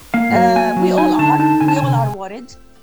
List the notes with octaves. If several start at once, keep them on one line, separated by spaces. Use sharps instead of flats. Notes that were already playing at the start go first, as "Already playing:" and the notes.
A#3 F5
F#3
A#3 G#5
F#3
D#4 G#5
D3 A5
D#4 A5
D3 G#5
A5
G#5
C3